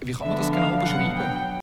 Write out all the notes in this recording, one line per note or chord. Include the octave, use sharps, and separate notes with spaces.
D3 F3 G#3 B3 D4 E5
F5
B2 F#3 B3 D4 F#5
G5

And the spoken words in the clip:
Wie kann man das genau beschreiben?